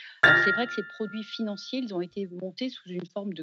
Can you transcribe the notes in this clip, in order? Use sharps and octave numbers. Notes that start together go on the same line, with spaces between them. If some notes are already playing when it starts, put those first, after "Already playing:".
F6 A6 A#6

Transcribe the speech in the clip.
Alors, c'est vrai que ces produits financiers, ils ont été montés sous une forme de